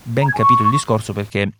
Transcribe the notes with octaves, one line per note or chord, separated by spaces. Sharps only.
A#5
G#6
G#5
C#6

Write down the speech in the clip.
ben capito il discorso perché